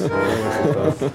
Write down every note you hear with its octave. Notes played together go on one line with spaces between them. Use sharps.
G2 E3 G#3 A#4
A2 F#3 A3 C4 C#5
C3 E3 G#3 C4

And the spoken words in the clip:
Ich freue mich auf das.